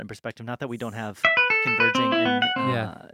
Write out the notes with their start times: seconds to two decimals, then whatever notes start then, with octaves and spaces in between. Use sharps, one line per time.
1.25 E5
1.37 B4
1.50 A4
1.67 A4
1.80 B4
1.95 C4
2.12 E4
2.25 B3
2.42 F#5
2.56 C4